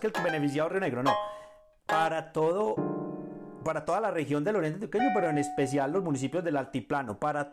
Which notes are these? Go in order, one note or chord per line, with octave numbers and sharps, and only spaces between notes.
F#3 G#3 A4
G5
D#5 G#5 C6 C#6
G#3 G#4
D3 D#3 F#3 G#3 F4 G#4
F#5 A#6 D7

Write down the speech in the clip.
que el beneficiado Río Negro, no, para todo para toda la región del Oriente Antioqueño, pero en especial los municipios del Altiplano, para